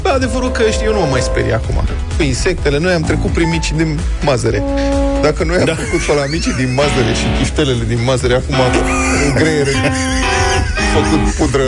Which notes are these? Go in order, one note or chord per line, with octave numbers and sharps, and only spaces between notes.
G2 B2 E4 A#4 C5
A1
A5
C#4
D2 F#3
C4 F#4 E5
C4
F#4 G4 B4 C5
G#3 D#4 G4 D#5